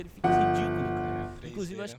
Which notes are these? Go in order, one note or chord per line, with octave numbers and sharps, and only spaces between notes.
G1 F3 F#5